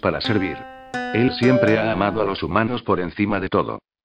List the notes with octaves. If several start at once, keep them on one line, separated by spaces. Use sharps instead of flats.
C4
B3
G3
E3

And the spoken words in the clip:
para servir. Él siempre ha amado a los humanos por encima de todo.